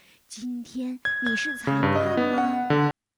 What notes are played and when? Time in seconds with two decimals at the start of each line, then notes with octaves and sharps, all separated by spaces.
1.05 G#6
1.27 G#6
1.67 C#3
1.83 G2
1.96 D#5
2.17 B3
2.38 F#5
2.70 D3